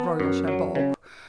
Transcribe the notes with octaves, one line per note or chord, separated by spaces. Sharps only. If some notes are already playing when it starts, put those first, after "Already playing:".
Already playing: B3 A5
F#2
F#3
C#3